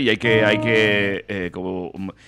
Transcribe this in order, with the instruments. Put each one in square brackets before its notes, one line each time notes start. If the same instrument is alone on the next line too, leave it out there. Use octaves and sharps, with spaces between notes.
[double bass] A#1 D#4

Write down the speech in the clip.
Y hay que, hay que eh, como, mm,